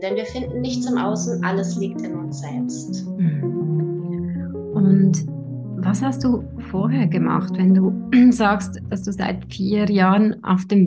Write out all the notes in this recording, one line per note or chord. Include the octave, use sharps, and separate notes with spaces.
B4
D#2
C#3
B3
B3
F3
F3
F3
A#3
A#3
D#4
C#3
C#3
B3
D#4
F#3
F#3
A#3
F4
D#3
F4
F3
F2
C#4
G#4
D#3
D#3
B2
C#4
B2
G#3
B2
C#4
D#2
D#2
A#3
D#3
F3
B3
F#3
F#3
A#3
A#3
C#2
C#2
F#3
F#2
B2
C#2
C#2
B2
F2
F3
G#3